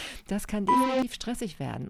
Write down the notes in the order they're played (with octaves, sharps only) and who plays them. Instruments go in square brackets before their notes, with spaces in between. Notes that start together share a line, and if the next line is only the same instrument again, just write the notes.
[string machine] C4 [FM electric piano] B5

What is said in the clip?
Das kann definitiv stressig werden.